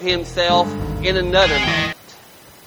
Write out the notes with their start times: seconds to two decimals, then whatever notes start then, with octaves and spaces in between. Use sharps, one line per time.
0.09 E1
0.49 G2 D3 G#3
0.78 G#1 D#2
1.43 G#3 G#4
1.64 D#2 G#2 E3 D#5 G5